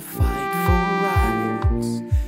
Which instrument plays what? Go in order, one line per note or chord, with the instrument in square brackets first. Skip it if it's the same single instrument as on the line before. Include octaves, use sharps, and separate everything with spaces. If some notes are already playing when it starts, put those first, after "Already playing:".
[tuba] A#1 [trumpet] G4
[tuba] F3
A2
A#2